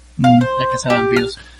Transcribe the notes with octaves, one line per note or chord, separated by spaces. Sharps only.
F5
C5
G4
F6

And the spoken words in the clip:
Mm. la casa de vampiros.